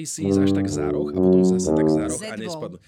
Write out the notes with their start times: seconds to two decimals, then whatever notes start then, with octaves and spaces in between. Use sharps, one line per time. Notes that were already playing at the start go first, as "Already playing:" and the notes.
0.21 G2
0.69 D2
1.14 F#2
1.65 D#2